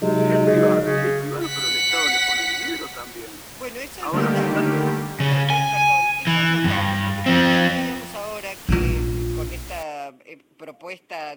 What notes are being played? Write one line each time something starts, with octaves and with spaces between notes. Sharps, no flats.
C3 F#3 G#3 D#4
C#3
C#3
F#5 B6
D3 D#3 G3 A3 A#3 G4
C#3
G#5
E3
E2 G2
F3 C4
A#1 F4